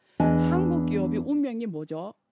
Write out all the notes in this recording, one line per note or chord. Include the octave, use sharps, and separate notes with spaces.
E2 B3 D4 D#5 G#5 A5